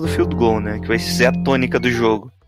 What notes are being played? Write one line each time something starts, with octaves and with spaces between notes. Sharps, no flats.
F1
A#5
F3
D#7
C#7
G4